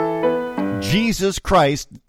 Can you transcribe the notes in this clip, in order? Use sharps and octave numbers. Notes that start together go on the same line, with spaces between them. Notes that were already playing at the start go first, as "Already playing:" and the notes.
Already playing: E3 A4
B3 B4
G2